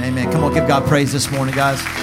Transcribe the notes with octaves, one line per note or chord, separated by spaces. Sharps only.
F#2 F#3 B3
B5
E5
C5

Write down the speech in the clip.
Amen. Come on, give God praise this morning, guys.